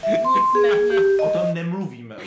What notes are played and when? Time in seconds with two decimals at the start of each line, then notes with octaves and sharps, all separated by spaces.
0.03 E5
0.25 C6
0.55 G#4
0.90 G4
1.19 D#5